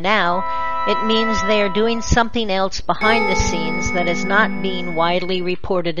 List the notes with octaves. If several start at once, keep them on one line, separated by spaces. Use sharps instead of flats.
C4 E5 B5
G3 B3 G#4 A4 C#7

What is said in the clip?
now, it means they are doing something else behind the scenes that is not being widely reported